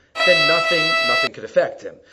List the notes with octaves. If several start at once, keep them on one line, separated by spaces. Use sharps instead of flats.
E5
E5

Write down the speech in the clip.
then nothing, nothing could affect him.